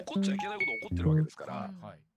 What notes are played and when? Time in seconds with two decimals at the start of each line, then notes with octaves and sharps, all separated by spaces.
0.16 G3
0.39 G#5
0.60 C#7
0.91 F2
1.06 D#3